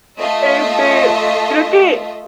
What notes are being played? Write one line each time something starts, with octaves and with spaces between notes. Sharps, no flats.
A3 F4 D#5 E5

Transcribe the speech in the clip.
Este, creo que